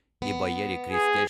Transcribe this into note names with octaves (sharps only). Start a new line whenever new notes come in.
B3
G#4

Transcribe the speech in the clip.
и бояре, крестясь,